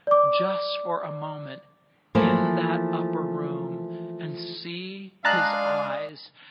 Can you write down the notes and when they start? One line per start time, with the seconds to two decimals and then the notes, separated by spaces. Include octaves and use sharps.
0.07 D5 D6
2.15 E3 F3 A3 A#3 E4 F4
5.25 G#3 D4 G#4 D5 F5 A5 A#5 F#6